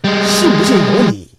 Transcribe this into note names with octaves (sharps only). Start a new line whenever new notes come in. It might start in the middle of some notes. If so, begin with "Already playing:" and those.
G3 G#3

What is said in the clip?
信不信由你。